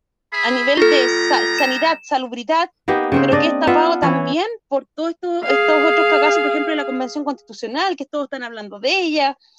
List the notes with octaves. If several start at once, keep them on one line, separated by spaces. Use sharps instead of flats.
G#4 E5 B5
G3 B3 F4 A4 A#5
E7
A#3 B3 D#4 G4
C#3 C4 C5
D4 D5 D#5
B3 F4 E5
E3 C#4 E4
G#4 F5